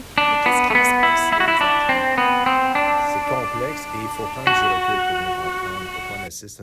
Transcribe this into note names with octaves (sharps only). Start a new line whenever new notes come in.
D4
B3
A3
B3
E4
E4
F#4
E4
D4
C4
B3
C4
D4
F#4